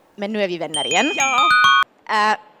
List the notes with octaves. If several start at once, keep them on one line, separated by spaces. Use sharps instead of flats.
G7
D#7
D7
D#6
F#6
C#6